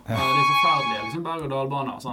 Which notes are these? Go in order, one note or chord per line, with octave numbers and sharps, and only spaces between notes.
G#5 C#6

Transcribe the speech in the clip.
Ja. Eh, Det er forferdelige liksom berg-og-dal-baner.